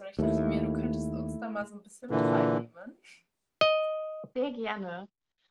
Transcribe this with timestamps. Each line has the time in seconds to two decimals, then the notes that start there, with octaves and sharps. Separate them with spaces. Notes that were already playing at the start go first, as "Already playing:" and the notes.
0.19 D#2 A3 E4
2.10 A#2 D3 E3
3.61 D#5